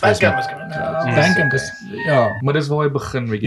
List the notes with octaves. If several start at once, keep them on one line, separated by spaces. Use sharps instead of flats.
G5
G5
G5
G5
G#5
A#5
A5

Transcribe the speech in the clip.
Bandcamp was goed. Ja, Bandcamp is ja. Maar dis waar hy begin weet jy.